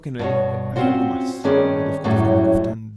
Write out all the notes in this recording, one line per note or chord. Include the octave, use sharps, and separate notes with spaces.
G2 B2 C#5
C4 C#4 F4 F#4 C5
G2 D#3 C#4 G#4 B4 D5
F#2 A2 F#3 G3